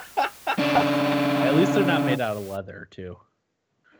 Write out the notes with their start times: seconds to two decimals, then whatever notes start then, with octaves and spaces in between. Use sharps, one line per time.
0.59 C#3 D4